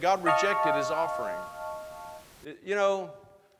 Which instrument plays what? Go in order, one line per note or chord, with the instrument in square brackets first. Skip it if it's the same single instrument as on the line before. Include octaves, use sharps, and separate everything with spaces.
[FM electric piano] D#5 F5 A5 C#6 F6